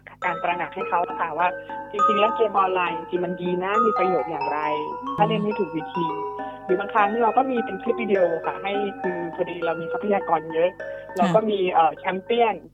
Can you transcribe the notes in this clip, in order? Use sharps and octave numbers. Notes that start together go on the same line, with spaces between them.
C#5 E6
D#4
A#4
D#4
C#5
D#4
C#5 D#6
D#4
A#4
D#4
C#5
D#4
B4 D#6
F#5
E4
G#5
G#4
A#5
E4 B5
B4
C#6
E4
B4 A#5
C#4
B5
G#4
C#4 D#5
B4 D#5
C#4 E5
A#4
C#4
F#4
C#5 D#5
A#4
C#4
E4 D#5
E4
B4
B4
E4
E4
C#5 D#5
E4
G#4
E4
C#5
E4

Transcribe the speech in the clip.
การตระหนักให้เขาค่ะว่าจริง ๆ แล้วเกมออนไลน์จริงมันดีนะมีประโยชน์อย่างไรถ้าเล่นให้ถูกวิธีหรือบางครั้งเราก็มีเป็นคลิปวิดีโอค่ะ ให้คือพอดีเรามีทรัพยากรเยอะเราก็มีเอ่อแชมเปี้ยน